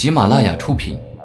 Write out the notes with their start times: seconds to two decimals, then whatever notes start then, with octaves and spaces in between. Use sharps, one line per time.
0.25 A3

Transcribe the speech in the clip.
喜马拉雅出品，